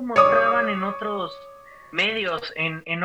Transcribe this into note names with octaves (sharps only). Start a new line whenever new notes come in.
C#5 D6 D#6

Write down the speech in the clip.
mostraban en otros medios, en, en